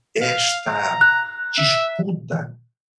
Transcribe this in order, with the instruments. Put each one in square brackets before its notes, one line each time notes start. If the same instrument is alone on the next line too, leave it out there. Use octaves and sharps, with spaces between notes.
[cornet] F5
A#5
[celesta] F#6
[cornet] E5